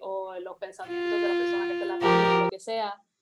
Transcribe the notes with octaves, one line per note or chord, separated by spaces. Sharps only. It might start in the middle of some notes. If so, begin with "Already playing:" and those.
F4
F3 G4 A#4